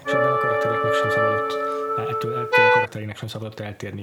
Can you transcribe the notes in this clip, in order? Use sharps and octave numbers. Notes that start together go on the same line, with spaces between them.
C#4 A4 D5
B4 A5